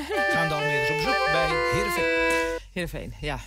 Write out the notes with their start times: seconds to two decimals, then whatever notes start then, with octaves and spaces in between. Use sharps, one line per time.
0.13 G4 D5
0.59 A4 D5
1.05 G4 C5
1.12 D5
1.19 C5
1.26 D5
1.34 C5
1.51 F4 B4
1.96 E4 B4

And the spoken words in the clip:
Gaan de Almeerders op bezoek bij Heerenveen. Heerenveen, ja.